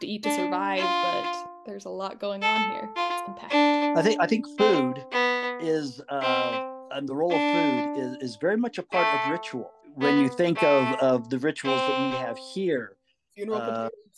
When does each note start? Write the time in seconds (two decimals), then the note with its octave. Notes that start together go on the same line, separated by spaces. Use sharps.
0.24 D4
0.78 F4
2.42 A4
2.96 F4
3.50 D4
4.59 C4
5.12 B3
6.21 C4
7.30 D4
8.92 A3
10.01 B3
10.55 A3
11.64 C4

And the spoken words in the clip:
to eat to survive but there's a lot going on here. Let's unpack it. I think i think food is uh and the role of food is, is very much a part of ritual. When you think of, of the rituals that we have here, funeral uh,